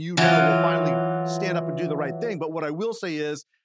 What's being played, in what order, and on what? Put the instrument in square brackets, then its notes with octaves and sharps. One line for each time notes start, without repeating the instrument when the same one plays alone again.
[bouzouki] E3 F#3 F4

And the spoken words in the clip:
you know will finally stand up and do the right thing. But what I will say is